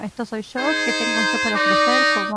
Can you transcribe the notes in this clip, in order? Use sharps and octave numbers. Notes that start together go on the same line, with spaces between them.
D#4 G#4 C5
D#4 D5